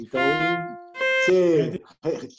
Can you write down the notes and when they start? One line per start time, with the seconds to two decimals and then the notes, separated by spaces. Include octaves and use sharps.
0.16 F4
0.97 C5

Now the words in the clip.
Então, você